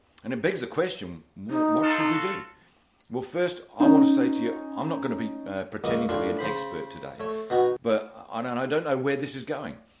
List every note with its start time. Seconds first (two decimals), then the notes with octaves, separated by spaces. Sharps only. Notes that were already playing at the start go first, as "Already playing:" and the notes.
1.50 D#4
1.82 F4 F#4 A4
3.80 C#4 D#4
5.84 C#2 A#3 D#5 C#6
6.09 A2 D4 F4 C#6
6.39 C#3 C5 B5
7.20 A3 C#5
7.50 B2 D#4 F#4 A#5